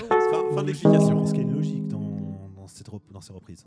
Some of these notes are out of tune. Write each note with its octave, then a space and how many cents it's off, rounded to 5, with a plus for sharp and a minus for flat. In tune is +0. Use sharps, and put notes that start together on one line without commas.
F#4 +0 A4 -10
D#3 +30 G#3 -35 C4 +0